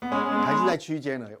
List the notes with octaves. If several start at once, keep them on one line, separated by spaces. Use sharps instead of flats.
B3
G#3 C#4
G#3
B3
G#3